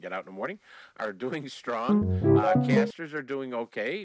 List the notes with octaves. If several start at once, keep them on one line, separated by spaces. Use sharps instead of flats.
G#3
F#2
G#2 C#3 E4 G4
C#5 F#5
C#3 B3
G#3 A#4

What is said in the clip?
get out in the morning, are doing strong. Uh, casters are doing okay.